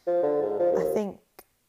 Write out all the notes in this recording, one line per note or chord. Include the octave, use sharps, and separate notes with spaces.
F3
D3
G#2
F3
D#2